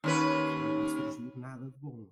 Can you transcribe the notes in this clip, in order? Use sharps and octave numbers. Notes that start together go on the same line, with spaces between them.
D#2 C#4 B4